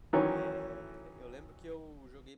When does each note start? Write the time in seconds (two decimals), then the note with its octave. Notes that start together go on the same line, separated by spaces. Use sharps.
0.13 D#3 E3 F#3 C#4